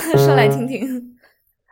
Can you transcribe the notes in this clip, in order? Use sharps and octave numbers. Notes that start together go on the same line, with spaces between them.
C#3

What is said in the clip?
说来听听。